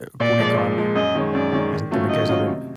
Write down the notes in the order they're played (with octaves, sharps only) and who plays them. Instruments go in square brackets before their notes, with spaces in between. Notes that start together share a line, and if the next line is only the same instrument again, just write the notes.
[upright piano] A#2 [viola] D5
[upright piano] F3 G#3
A#2
F3 G#3
[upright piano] F#2 [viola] D#5
[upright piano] D#3 G#3 C#4
[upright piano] F#2 [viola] D5
[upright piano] D#3 G#3 C#4
D#3
F#3 A3 C#4 F4
[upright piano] D#3 [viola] D#5
[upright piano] F#3 A3 C#4 F4
C3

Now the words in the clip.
kuninkaan ja sitten me keisarin